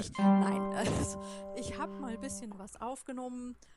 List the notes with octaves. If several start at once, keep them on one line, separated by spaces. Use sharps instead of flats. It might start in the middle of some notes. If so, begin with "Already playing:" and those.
G3 C6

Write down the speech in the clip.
Ich, nein, also, ich habe mal ein bisschen was aufgenommen,